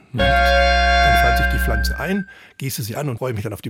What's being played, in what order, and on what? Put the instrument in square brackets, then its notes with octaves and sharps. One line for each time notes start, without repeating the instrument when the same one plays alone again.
[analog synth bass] B1 [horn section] C#4 F4 F5 [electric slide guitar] C#5 [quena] G6